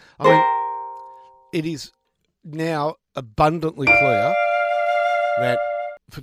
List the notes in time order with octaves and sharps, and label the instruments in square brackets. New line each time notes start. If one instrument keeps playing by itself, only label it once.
[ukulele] G4 A#4 C5
[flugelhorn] D5 [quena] F5 [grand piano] D7